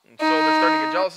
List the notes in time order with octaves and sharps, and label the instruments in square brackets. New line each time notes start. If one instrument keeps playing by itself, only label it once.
[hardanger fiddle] D#4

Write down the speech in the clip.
And so they're starting to get jealous.